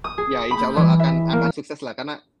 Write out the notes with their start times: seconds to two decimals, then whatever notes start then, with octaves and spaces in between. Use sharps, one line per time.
0.04 D#6
0.18 G#4
0.51 B5
0.77 E3
1.00 E5
1.33 A#3